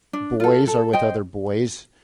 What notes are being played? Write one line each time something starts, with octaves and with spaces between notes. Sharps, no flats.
D4
F4 A4
A4
C5 D#5 G5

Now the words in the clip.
boys are with other boys